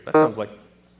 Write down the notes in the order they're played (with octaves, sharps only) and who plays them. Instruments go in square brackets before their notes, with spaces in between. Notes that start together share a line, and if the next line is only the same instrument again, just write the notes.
[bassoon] D#3